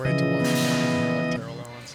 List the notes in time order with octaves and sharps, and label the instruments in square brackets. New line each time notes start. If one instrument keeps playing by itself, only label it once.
[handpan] C#3 F3 [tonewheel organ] E3 D#5
[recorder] B3